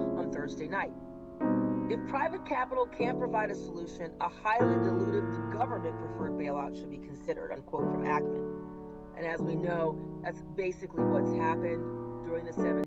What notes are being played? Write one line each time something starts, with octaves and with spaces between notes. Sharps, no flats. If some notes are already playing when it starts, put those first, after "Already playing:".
Already playing: C3 F3 G#3 C#4 E4
B2 G3 C4 D#4
D3 F#3 B3 E4
A2 F3 A#3
F#3 A3 D4
D3 F#3 A3
D#3 F#3 A3
A#2 G3 B3 D#4
F#3 A3 D4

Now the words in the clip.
on Thursday night. If private capital can't provide a solution, a highly dilutive government preferred bailout should be considered, unquote, from Ackman. And as we know, that's basically what's happened during the seven